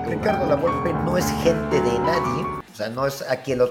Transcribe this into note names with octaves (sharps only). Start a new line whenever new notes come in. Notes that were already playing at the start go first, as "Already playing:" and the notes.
Already playing: E1 F#5
D2
G5
C#3
E1 C#6
D2
D2
A3
F#3
F#3
B5
C#6
D2 D6
C#6